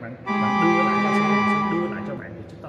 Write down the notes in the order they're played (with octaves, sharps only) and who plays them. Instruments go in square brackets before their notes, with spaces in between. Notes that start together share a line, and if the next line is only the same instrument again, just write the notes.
[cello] G#3 G4 [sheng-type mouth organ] B5 D6